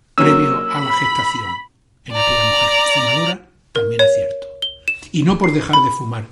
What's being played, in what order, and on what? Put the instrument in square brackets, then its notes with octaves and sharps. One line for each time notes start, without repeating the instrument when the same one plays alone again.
[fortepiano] F#3 A#3 C#4 [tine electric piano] E6
[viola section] B5
[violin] D5 A#5
[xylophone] A#4
C#5
G7
E7
C7
B5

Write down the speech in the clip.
previo a la gestación en aquella mujer fumadora también es cierto. Y no por dejar de fumar